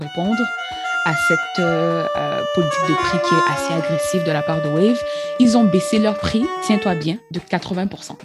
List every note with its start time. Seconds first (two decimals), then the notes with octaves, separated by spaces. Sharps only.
0.04 F#5
0.31 F5
0.57 F#5
0.84 F5
1.10 F5
1.37 F#5
1.56 F5
1.63 D5
2.70 C#5
2.82 F#4
2.97 F4
3.09 D4
3.23 F4
3.50 C#4
3.76 D4
5.35 D4
6.41 F#4
6.68 A4